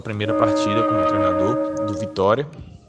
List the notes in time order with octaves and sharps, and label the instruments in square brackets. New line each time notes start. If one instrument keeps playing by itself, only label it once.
[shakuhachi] D#4 [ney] C#5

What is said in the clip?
primeira partida como treinador do Vitória.